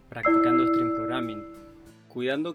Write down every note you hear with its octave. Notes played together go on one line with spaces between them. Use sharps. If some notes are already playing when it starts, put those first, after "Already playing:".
E4 D5 E6 C7